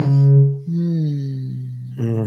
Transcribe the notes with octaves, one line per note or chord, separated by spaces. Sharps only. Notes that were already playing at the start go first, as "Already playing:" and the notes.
Already playing: C#3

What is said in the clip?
Hmm.